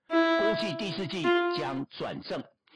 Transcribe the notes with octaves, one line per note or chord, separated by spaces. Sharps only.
E4
F4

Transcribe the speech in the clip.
估计第四季将转正。